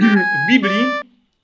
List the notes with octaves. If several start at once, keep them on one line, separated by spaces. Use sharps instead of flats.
G4
G#5
D5